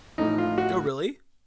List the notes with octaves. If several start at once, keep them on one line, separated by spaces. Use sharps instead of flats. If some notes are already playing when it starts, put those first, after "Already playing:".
A1 A2 F3 D#4
F4
F#4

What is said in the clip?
Oh really?